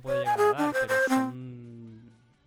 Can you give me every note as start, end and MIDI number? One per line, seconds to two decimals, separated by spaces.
0.08 0.22 73
0.25 0.35 80
0.37 0.51 68
0.58 0.73 62
0.74 0.83 72
0.89 1.09 72
1.09 1.26 60